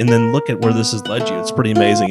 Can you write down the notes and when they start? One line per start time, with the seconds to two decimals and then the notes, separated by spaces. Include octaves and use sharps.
0.08 A#4
0.62 B3
1.05 F#5
1.20 A3
1.75 F4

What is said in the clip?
And then look at where this has led you. It's pretty amazing.